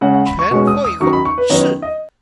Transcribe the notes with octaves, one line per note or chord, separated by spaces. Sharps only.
C#3 G#3 C#4 F#5
F#5
B5
C#6
B2 G#3 C#4 C#6
D#6
D#6
F#2 D#3 F#3 D#4 C#6
B5
C#6
B4
F#2 D#3 B3 D#4 C#5
D#5